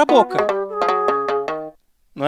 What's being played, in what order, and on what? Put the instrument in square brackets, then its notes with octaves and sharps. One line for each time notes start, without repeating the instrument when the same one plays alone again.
[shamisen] B3 [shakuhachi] F4
[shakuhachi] F#4
[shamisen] G#3
[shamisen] G3 [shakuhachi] G4
[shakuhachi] A4
G#4
[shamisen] F3
F#3
C#3
C#3
D#3